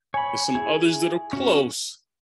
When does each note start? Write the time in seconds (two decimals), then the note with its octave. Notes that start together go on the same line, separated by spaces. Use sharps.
0.14 C#5 G#5 B5
0.55 E4 G#4
1.33 C#4 F#4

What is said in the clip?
There's some others that are close,